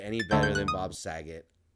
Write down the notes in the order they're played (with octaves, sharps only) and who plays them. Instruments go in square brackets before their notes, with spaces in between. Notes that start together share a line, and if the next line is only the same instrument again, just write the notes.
[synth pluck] A6
D2 D3 A3 G6
G6
F#6
D#6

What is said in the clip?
any better than Bob Saget.